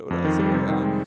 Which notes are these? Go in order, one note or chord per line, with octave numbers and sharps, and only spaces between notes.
F2
D#3
G3
C3
D#3
G#3